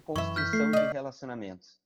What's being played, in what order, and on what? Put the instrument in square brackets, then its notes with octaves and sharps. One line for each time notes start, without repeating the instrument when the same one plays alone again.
[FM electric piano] F#2 [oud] E3 E5 [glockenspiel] C#6
[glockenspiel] F6 G6 B6
[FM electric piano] A3 [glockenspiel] C7
[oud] D5 D#5